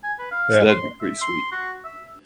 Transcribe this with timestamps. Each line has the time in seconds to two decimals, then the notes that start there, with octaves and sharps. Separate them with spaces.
0.04 G#5
0.19 B4
0.31 F5
0.69 C6
1.01 E5
1.22 C6
1.52 F#4
1.84 E5